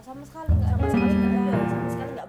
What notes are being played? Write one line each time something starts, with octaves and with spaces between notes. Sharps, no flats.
E2 G#2
C#4 G#4
G3 A#3 B3 D#7
E2 A#2